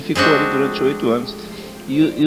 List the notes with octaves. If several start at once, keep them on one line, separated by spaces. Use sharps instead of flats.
G#3 C4 D4 F#4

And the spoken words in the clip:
ficou ali durante oito anos. E, e,